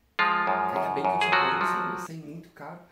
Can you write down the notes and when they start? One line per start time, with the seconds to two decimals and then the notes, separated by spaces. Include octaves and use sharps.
0.19 F3 G#3 F4
0.47 F#2
0.76 F#2
1.05 F#2
1.21 G#4
1.32 F3 F#3 F#4
1.61 F3